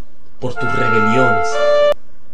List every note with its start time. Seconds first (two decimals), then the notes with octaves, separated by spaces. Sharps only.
0.57 A4 F5
1.53 D5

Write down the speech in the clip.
por tus rebeliones.